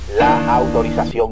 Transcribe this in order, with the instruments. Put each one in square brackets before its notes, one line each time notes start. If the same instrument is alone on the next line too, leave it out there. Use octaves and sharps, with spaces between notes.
[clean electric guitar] D#3 E3 A#3 D4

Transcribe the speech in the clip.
la autorización,